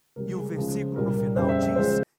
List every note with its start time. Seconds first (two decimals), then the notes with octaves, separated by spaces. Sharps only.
0.16 C#2 C3 G3 A#3 A#4
0.36 G#4
0.56 C#2 C#3 F3 G#3 G#4
0.96 C2 A#2 G3 A#3 A#4
1.17 A#4
1.36 F2 C#3 G3 C5
1.49 E5
1.63 E5
1.76 C#2 C#3 F3 G#3 C5